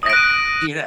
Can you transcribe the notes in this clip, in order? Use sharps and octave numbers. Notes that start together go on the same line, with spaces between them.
D#6 F#6 A#6 D7 D#7